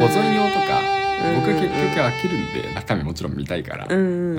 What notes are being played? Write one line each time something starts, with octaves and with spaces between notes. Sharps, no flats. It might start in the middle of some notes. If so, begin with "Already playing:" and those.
Already playing: G4
A4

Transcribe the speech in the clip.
保存用とか、うん僕結局開けるんで中身もちろん見たいから、うんうん。